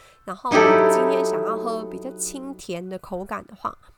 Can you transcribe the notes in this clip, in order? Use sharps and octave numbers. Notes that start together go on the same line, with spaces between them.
F#3 D#4 E4 G4 A4